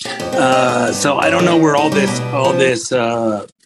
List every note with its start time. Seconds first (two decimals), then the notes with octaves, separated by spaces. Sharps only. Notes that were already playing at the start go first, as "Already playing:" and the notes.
0.05 G4
0.20 F2
0.33 C4
0.52 D#5
0.69 B3
0.87 G2
1.22 F#2
1.39 D#3
1.77 D#4
1.92 G3
2.08 B2
2.45 F3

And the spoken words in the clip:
Uh, so I don't know where all this all this uh,